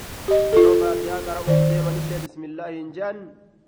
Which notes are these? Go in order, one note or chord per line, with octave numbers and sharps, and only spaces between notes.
G4 D#5
F4 A4
D#3 C5 D5